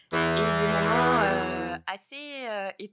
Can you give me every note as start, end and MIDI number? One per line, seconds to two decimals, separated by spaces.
0.13 1.74 40
0.13 1.74 52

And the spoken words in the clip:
Et des moments euh, assez euh,